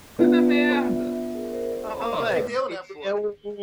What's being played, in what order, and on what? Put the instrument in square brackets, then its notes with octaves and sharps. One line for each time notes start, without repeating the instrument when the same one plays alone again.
[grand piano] B3 D4 F4 [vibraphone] D5 E5
[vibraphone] D5 E5
D5 E5
D5 E5
D5 E5
G#4 A#4
A#4 C5
C5 D5
C#5
D5
B4 C#5